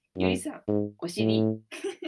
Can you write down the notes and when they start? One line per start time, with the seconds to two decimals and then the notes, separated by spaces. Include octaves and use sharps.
0.17 F#2
0.68 G#2
1.19 A2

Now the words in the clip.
ゆりさん、お尻。